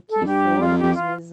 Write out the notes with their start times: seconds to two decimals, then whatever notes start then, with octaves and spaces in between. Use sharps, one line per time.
0.09 A4
0.21 F2
0.26 G2 G4
0.60 F2 F4
0.78 G4
0.83 F2
0.94 F4